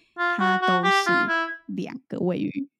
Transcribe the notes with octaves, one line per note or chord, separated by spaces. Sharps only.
F4
F#4
F#4
G4
F4
E4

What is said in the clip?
它都是两个卫浴。